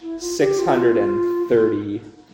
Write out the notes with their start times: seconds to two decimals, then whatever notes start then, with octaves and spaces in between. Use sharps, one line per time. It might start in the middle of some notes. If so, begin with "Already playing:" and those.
0.02 E4
0.20 F4
0.39 G4
0.58 F4
1.53 F4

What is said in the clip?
630,